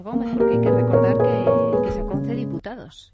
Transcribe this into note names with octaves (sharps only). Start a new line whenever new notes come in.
A#3
A#3
G4 A#4
A#2
G#4 B4
A#2
A#2 A#4 C#5
A#2
G#4 B4
A#3
A#4 C#5
A#3
G#3 G#4 B4
G#3
C#3
G#3